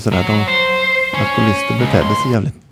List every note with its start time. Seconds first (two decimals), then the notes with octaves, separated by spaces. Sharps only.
0.12 F#3
0.47 C5
1.14 C#4
1.79 C#2
2.02 C6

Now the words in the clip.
sådär. De, alkoholister betedde sig jävligt